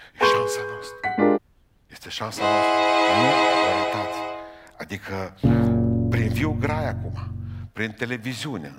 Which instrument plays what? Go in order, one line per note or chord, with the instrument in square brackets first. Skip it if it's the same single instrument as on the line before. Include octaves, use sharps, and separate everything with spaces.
[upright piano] G#4 B4 C6 C#6 G6
F#5 B6
G#3 D4 F4 G4 A#4
[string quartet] E4 G#4 C5 D#5 F#5 G#5
[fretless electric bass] F#1 B1 A#2 C#3